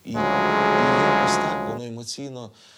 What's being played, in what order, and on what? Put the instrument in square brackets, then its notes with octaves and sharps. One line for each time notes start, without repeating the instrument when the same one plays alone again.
[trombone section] D2 C#3 F3 F#3 G#3